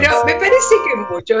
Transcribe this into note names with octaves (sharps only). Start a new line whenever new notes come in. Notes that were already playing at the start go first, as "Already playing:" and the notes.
A#3
C5
D5